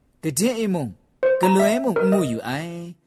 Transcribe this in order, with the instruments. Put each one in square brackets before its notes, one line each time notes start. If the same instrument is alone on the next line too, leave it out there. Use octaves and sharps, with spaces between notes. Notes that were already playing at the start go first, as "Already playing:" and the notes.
[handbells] C5
A#5
E5
A#4
D#5